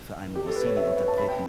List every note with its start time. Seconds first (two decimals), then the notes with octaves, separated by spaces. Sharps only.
0.35 G4
0.46 A4
0.56 B4
0.66 C#5
0.77 E5
0.87 C#5
0.97 B4
1.08 A5
1.18 B5
1.28 G5